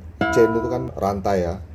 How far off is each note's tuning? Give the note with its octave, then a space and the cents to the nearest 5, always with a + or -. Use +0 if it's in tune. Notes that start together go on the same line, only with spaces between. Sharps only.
E4 +0 F5 +40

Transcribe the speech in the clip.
chain itu kan rantai ya.